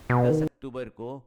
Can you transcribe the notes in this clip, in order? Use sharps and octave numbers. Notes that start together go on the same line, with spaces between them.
B2
D#3